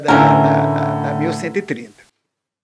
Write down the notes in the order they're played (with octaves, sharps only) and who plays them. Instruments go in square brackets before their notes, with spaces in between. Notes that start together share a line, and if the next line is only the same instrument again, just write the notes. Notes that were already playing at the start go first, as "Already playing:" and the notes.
[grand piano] A2 D3 C#4 [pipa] E3 A#4